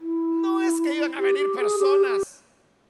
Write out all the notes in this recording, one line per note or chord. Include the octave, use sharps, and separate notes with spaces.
E4
G4
G4
G#4
G4
G4